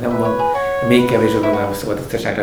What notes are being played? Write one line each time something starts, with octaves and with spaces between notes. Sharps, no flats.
B4 E5
C#5
G#4
F#4 C#5
B4
E4 B4
F#4